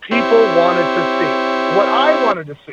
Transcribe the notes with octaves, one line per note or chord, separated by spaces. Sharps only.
C4 E4 G4 C#5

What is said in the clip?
people wanted to see. What I wanted to see,